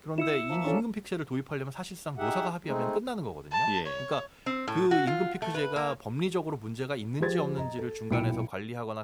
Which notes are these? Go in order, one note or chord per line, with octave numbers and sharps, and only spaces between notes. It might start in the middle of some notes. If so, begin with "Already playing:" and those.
E4 E6 C#7 E7
F3 A#3 E5
C#4 D4 A4 C#5
D#4 G4 G#4 E5 F#5
G#3 A3 C4 D#4 G#4
A5
C#5
C4
A2
F#4
F4
A3
B4
A#3
F3 G4 G#4 C5 G#6 A6
D#5 A#5
A4
B1 A#2 E4 G5 C#7 D7